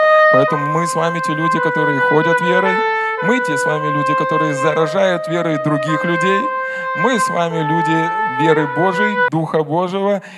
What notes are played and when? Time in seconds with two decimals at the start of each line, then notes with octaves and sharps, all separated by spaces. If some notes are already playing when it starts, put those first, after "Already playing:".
Already playing: D#5
0.48 C5
1.56 B4
2.63 A4
3.18 B4
3.72 C5
4.80 D#5
5.88 C5
6.43 C5
7.51 A4
8.58 B4